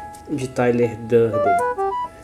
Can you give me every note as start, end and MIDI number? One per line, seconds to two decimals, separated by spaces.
1.33 1.44 74
1.46 1.58 77
1.59 1.72 71
1.78 1.89 67
1.91 2.04 83